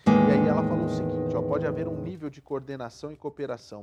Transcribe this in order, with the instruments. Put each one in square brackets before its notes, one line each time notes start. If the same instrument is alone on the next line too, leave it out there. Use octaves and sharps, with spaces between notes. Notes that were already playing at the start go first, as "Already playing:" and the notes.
[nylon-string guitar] E2 A2 D#3 G#3 A#3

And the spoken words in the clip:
E aí ela falou o seguinte: ó, pode haver um nível de coordenação e cooperação,